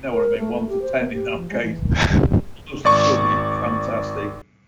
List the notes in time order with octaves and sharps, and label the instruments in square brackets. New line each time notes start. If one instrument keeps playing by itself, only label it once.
[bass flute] A#4
A3
A3
G4
C5
A#3
G4
F3
G#3
E3
D#3
G3
[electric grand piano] G#1 D5 C#6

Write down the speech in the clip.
know what I mean? One to ten in that case. Plus the subs Yeah. fantastic.